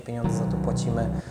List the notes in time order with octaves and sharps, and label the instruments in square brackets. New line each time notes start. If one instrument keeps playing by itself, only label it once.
[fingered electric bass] B2 D#3 F#3
C2
B2
C2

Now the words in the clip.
pieniądze za to płacimy